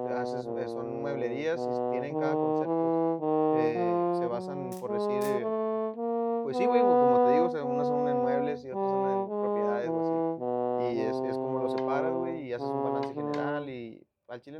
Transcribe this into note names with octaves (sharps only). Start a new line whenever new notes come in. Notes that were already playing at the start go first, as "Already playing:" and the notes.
Already playing: B2
A#2
B2
D#3
E3
D#3
F3
F#3
G#3
A3
A#3
B3
B3
G3
G#3
E3
B2
C3
C#3
D3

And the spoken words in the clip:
haces, eh, son mueblerías y tienen cada concepto. eh, se basan, por decir, pues sí, güey, como te digo, o sea, unas son en muebles y otras son en propiedades o así. Y es, es como lo separas, güey, y haces un balance general y al chile